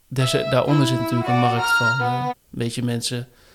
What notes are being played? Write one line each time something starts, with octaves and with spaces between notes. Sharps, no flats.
E5
E4
F#4 D5
A#5 F6
B3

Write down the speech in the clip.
daaronder zit natuurlijk een markt van eh, een beetje mensen,